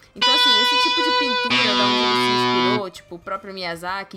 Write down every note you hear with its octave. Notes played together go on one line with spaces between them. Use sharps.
B4
B2